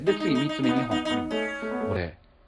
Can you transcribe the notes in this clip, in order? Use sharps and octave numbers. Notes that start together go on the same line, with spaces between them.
G#3 D#4
D#4
A3
D#4
D#4
D#4
B3
D#4
B3 D#4
D#4
B3
A3 C#4
A3
B3
A3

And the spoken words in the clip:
で、次3つ目日本。あ。うん。俺、